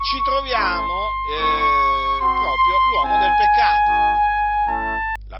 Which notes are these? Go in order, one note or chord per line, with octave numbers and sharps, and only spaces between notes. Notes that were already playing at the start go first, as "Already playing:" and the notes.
Already playing: C#6
A3 C#4 E4 C6
A3 C4 E4 C#6
C4 F#4 C6
C4 E4 G#5
G#3 D#4 F#4
A3 C#4 E4 A5